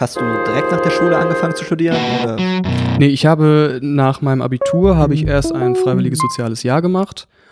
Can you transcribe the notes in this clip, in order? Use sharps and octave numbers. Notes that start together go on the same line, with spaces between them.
D#2 F3 G#4 C5
A#3 F#4 B4 F#5
F#3
F#2 B2
C#5
C2
D#3
G1
E4
F#4
F#3
D#3
C6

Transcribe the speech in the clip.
Hast du direkt nach der Schule angefangen zu studieren oder? Nee, ich habe nach meinem Abitur habe ich erst ein freiwilliges soziales Jahr gemacht